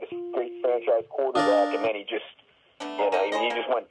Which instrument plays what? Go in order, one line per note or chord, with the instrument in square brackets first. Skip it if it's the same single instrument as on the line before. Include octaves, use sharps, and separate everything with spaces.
[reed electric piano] F4
[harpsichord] D4 A#4 D5 [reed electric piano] F5 D#6
[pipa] A3 B3 D4
[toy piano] D5 G#5 A#5
[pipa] D#3 D#4 [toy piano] G#4 A5
[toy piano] D4 B5 [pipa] G#4 C5 D#5
[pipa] E3 A#3